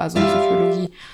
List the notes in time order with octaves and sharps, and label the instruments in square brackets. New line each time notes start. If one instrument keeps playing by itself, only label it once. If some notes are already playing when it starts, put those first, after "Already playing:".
[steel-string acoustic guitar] G3 F4 G4 E5 F5